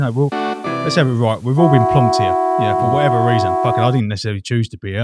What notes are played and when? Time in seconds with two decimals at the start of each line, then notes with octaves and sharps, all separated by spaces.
0.32 A3 D4 F#4
0.64 C3 E3 D5
1.57 E4 F#4